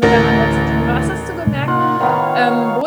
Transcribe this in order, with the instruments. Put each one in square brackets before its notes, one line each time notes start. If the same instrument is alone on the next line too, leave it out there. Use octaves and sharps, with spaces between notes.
[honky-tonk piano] A1 A#4 [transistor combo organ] D2 E3 A3
[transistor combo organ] A#3 D#4 F#5 [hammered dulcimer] F4
[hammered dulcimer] D#3 B3 [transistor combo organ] C#5 F5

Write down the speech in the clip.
miteinander zu tun? Was hast du gemerkt? Ähm, wo